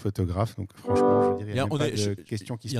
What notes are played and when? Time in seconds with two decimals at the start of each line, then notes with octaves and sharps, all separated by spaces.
0.85 G2 D3 G3 B3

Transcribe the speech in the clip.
photographe. Donc franchement, je dire, il Et a pas est- de je- questions qui se y